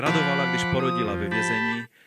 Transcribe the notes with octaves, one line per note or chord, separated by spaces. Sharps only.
F3 F#5 B5 D6
D#6
F2
G4 A5 B5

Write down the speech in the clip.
radovala, když porodila ve vězení,